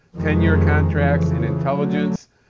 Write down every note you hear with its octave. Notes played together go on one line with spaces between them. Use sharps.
F2 C3 D#3 G#3
F2 C#3 E3
D3 F#3 A3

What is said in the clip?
10-year contracts and intelligence,